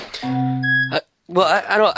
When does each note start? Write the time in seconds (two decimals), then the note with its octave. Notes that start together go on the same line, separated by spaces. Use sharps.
0.22 C3 C4 F#5
0.63 G#6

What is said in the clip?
Well, I, I don't.